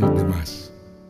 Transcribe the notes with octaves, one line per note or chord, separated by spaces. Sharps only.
F2 D3 G3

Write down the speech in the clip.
los demás.